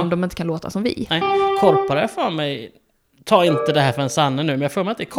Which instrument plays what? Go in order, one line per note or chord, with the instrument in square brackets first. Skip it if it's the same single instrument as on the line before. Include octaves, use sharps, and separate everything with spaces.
[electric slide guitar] G4
[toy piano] G#4 A#4 D5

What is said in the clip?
om de inte kan låta som vi. Nej, korpar är för mig, ta inte det här för en sanne nu, men jag får mig att det är